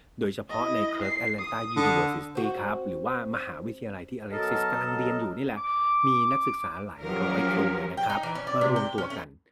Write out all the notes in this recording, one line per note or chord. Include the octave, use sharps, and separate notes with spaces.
E4 D#5
C7
D#6
D3
C4 F#4
B2 F#3 A4 A#4 D#5 A5
D6
F3 F#3 C#4 G4 A#4
G5
D#4
E3
C#4
D5
C3
G5
C#4
A3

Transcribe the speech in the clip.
โดยเฉพาะใน Clark Atlanta University ครับหรือว่ามหาวิทยาลัยที่อเล็กซิสกำลังเรียนอยู่นี่แหละ มีนักศึกษาหลายร้อยคนเลยนะครับมารวมตัวกัน